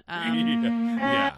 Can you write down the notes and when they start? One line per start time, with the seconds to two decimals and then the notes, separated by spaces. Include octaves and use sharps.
0.24 A#3
1.00 C#4